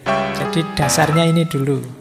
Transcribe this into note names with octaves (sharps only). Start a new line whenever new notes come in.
C#2 G3 C#5 E5 G5 C#6
G3 G#4
A1 E2 D5 G#5
E6 C7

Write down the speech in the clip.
jadi dasarnya ini dulu.